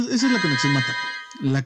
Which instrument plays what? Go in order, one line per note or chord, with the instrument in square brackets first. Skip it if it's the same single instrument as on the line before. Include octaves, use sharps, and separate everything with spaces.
[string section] B5 D#6 G6 G#6 A#6 C7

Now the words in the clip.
es la conexión materna. La